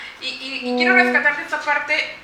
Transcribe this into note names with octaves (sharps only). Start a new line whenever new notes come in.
B3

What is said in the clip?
Y, y- y quiero rescatarte esta comentarte